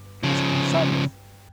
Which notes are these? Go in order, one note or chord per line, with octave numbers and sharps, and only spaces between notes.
C#3 F3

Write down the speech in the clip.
responsables